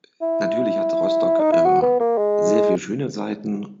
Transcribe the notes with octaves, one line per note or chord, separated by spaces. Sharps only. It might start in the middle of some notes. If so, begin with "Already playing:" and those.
E4
D#4
E4
F#4
B3
A#3
G#3